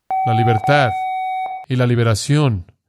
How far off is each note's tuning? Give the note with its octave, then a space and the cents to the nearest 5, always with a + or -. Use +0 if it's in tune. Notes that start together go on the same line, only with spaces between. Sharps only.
F#5 +45
F#5 +25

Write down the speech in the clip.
la libertad y la liberación